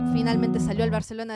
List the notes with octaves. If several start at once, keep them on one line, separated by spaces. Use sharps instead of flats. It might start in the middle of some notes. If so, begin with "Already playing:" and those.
Already playing: E2 B3
D#3
F#3
E2
E2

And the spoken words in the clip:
finalmente salió el Barcelona